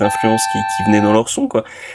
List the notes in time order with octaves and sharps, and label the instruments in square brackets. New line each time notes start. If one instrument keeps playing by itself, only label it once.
[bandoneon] G5 A5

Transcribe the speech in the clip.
influence qui, qui venait dans leur son, quoi.